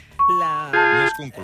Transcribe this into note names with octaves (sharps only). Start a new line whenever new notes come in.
C#6
F4 G#4 A5 G6